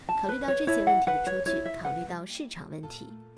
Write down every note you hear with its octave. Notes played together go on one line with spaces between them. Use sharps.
A5
B4
C#5
E4 C#5
F#5
B4 F#5
C#5
E4 C#5
E5
B4 F#5